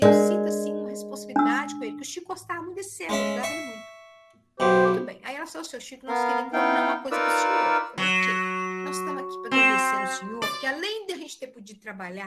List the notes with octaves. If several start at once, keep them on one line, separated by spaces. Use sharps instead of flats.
G#3 D4 A#4 D5
D4 E6
G#3 C#4 E5
E5 C#6
B1 B2 G4 C5
B3 A#4 F5
B3 D#4 E4 F5 G5
D#4 F4 A#4 B4 D5 E6
F#3
C4
D5